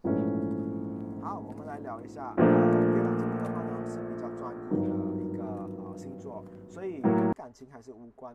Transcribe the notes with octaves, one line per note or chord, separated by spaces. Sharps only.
A#1 G#2 E3 A3 C#4
A#1 A#2 F3 A3 D4
G#1 G2 D#3 F#3
A2 F#3 A#3